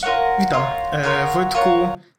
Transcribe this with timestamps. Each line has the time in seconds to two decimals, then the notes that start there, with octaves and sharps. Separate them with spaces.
0.03 F4 A#4 C#5 F#5
0.53 F4 A#4 C#5 F#5
1.03 F4 A#4 C#5 F#5
1.54 F4 A#4 C#5 F#5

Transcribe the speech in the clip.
Witam. E, Wojtku,